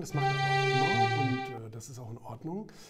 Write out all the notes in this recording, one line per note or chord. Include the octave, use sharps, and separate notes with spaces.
C#3 G4
A#2